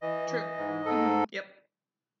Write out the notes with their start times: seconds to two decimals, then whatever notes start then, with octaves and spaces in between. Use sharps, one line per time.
0.01 E3 D#5
0.30 E3
0.58 G#2
0.86 G#2 A4